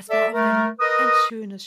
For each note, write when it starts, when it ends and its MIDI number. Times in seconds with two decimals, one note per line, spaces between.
0.10 0.27 69
0.10 0.27 74
0.10 0.27 76
0.33 0.67 57
0.33 0.67 70
0.80 1.25 70
0.80 1.25 71
0.80 1.25 75
0.80 1.25 87